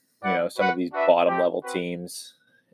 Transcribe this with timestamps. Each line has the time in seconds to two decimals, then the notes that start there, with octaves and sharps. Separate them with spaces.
0.22 E4 B4 D5 F#5
0.57 F#4 B4 F#5
0.92 D4 F#4 B4 E5
1.27 A3 C4 G4
1.62 C4 F#4 B4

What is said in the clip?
you know, some of these bottom level teams.